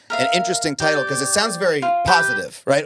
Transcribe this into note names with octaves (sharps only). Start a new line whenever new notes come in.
A#4 E5 F5
G4 D5
F4
G4 B4